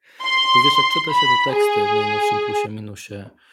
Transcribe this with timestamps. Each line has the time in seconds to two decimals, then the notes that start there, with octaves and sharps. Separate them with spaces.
0.23 C6
1.11 B5
1.53 G#4